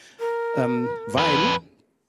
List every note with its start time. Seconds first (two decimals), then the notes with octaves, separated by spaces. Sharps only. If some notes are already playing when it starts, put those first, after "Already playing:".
0.20 A#4
1.17 F2 B4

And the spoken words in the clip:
ähm, weil